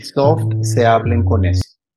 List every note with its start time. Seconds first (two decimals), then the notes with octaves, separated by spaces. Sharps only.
0.24 A2
1.05 F#2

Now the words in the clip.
soft se hablen con eso.